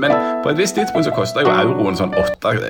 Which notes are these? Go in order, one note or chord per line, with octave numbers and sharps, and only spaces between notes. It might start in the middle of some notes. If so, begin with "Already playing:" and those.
D5
B3 E4 A4 E5
F#5
E5
E5
F#3 D4 F#4
D5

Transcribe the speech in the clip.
Men på et visst tidspunkt så kosta jo euroen sånn åtte